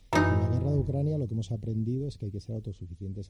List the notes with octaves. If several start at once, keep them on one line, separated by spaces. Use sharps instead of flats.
F#2 E3 D#4